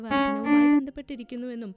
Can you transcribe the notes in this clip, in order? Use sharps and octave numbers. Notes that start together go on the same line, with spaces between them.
C#4
D4